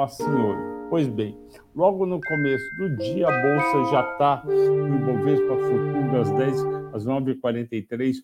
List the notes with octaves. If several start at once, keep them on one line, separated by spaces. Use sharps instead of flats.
A#3 D4 G#4 A#4
G6 C7
E4 C5
F#5 D#6 G6 B6 D#7
E4 C5 F5 B5 D#6 C#7
A5 F6
D3 G4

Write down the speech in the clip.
assim hoje? Pois bem, logo no começo do dia, a bolsa já está com o Ibovespa Futuro às 10, às 9h43,